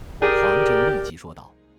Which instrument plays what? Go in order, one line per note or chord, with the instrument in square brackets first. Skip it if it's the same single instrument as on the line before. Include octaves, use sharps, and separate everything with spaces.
[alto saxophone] G4 [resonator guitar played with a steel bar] G#4 [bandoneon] A#4 D5